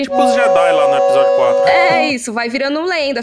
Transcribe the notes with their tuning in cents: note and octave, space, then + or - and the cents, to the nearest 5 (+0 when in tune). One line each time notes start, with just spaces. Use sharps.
B3 +25 C#5 +0